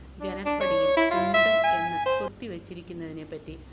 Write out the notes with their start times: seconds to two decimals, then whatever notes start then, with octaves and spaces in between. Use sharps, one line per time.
0.21 D4
0.46 D4
0.61 C#5
0.97 E4
1.11 F4
1.34 E5
1.64 G#5
2.06 C5